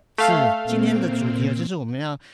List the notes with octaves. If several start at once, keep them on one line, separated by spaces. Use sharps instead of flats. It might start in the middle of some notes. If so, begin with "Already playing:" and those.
A3 F5
A#2 A#3 C4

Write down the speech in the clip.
是今天的主题哦，就是我们要